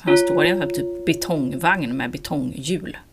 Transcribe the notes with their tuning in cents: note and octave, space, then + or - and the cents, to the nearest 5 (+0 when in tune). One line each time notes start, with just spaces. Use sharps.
F4 +0 C#5 +5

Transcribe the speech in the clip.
han står i en typ betongvagn med betonghjul.